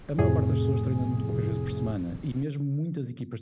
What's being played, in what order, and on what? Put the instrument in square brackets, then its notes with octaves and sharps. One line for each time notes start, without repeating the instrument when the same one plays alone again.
[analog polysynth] F2 A2 C3 G#4